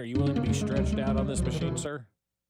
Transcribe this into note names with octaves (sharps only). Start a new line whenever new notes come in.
F#2 C#3 D4
C#4
A#3
F#2 C#3 A3
G#3
G#3
D2 C3 G3
G#3
D2 C3 G#3
G3
C2 F3
B2 E3
D#3
E3
B2